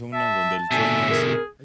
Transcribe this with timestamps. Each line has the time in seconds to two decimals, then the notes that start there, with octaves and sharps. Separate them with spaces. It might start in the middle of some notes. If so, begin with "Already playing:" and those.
0.14 E5 A5
0.71 B2 D3 E5 G#5
1.10 G#4 A#4